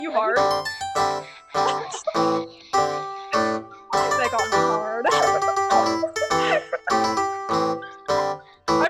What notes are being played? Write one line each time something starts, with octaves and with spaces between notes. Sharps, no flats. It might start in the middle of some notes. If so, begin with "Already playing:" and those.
Already playing: G5
D3 G3 C4
C6
A5
G5
D3 G3 C4 E5
D3 G3 C4
A2 E3 C4
D3 C4 G4
A2 A3 D4
D3 G3 C4 E5
D5
C5
A4
E3 G3 D4 G4
D3 C4 A4
A4
G4
G4
G4
A2 G3 C4 G4
E4
A4
C3 E3 C4 A4
A2 A3 C4 G4
E4
G4
A2 E3 C4
D3 G3 C4
A2 E3 E4